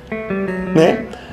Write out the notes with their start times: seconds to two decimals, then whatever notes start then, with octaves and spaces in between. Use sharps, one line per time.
0.12 A3
0.30 G3
0.48 F#3
0.67 F#3
0.85 A3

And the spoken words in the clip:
né?